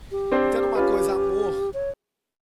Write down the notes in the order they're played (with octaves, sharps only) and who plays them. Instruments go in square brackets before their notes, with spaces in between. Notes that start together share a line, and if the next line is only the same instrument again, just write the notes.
[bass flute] G4
[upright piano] C4 D4 C5
C#4 F4 B4
[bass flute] C#5